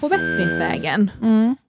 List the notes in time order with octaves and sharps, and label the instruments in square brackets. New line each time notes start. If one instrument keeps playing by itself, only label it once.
[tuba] E2 [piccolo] G6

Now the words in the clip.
på bättringsvägen Mm.